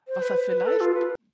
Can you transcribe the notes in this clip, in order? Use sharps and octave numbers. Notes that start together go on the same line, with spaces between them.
C5
B4
B4
A4
F4
B4